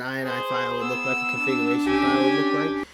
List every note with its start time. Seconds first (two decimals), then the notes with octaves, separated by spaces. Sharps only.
0.22 G#4 C5
0.81 B3 E6
1.38 D4
1.87 C#4 G4 G#5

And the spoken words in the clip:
INI file would look like, a configuration file would look like,